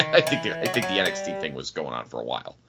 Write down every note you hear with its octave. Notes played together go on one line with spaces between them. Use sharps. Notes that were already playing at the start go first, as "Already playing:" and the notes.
Already playing: D#3
E3
F#3
E3
F#3
G3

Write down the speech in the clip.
I think the I think the NXT thing was going on for a while.